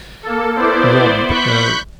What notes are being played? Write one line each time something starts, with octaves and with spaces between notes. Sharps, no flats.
A#3 A4
B3 E4 C5 D5
B5 C#6 F#6 G6 B6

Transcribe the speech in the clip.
Rob, uh,